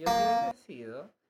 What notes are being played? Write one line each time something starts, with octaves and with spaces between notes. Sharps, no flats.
A#3